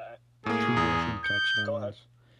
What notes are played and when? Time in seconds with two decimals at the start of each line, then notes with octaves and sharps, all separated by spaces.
0.46 A2 A#3 G#4
0.77 E2 D#6
1.24 G6 C#7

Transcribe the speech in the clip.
I, two rushing touchdowns. Go ahead.